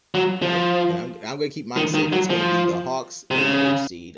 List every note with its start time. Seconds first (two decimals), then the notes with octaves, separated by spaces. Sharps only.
0.14 F#3
0.42 F3
1.77 D#3
1.94 D#3
2.12 F#3
2.30 F3
3.31 C3
3.38 C#3